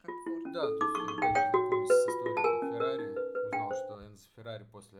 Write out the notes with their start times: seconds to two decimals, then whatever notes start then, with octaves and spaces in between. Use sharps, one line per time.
0.08 F4
0.26 E4
0.45 C#4
0.63 A4
0.81 D#4 D6
0.95 C#6
0.99 D#4
1.08 C#6
1.18 D#4 G5
1.35 C#5 G5
1.54 F#4
1.72 F#4
1.90 B4
2.08 F4
2.26 F4
2.37 A5
2.44 A#4 G#5
2.62 C#4
2.80 A#4
2.99 D#4
3.16 B4
3.35 B4
3.52 D4 G5
3.71 C5